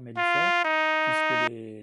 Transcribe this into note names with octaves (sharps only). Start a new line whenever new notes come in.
F4
D#4